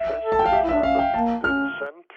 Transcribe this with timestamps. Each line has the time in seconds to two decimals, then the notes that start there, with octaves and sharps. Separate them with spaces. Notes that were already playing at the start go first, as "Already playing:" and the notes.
Already playing: E5
0.22 A4
0.32 A5
0.39 G5
0.46 F5
0.52 G4 E5
0.63 E4
0.69 E5
0.73 D4
0.83 C#4 F5
0.99 G5
1.14 A#3 A5
1.44 C#4 F6